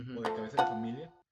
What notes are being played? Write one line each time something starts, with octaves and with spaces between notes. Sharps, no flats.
F3 A3
F4 F#5 A5